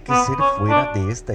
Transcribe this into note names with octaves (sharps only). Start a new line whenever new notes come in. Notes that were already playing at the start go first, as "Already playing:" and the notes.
B3
C#4
D4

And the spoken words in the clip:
que ser fuera de esta